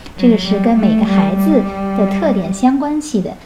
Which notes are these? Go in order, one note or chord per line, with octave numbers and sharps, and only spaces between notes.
F#3
G3
A3
G3
G3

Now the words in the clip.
这个是跟每个孩子的特点相关系的。